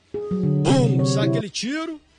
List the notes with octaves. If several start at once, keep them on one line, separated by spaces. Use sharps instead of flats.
G#4
F#3
D3
C3
C3
C#5
E4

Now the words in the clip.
Bum! Sai aquele tiro,